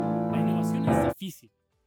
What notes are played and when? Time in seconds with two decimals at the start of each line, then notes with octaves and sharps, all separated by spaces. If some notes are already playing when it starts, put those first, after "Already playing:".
Already playing: A2 E3 D4 F4
0.30 A2 E3
0.87 E2 C3 E3 D4 F4